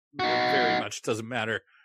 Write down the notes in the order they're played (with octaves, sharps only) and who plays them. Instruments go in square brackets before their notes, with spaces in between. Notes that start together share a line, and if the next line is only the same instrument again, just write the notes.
[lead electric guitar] D#4 F#4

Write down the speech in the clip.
uh, very much doesn't matter.